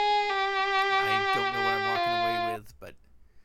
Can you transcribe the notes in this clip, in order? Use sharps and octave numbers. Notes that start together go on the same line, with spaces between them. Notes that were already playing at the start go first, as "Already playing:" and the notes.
Already playing: G#4
G4
G4
F4